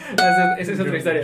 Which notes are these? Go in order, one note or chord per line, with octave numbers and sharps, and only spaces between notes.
F#5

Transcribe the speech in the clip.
es otra Yo- historia.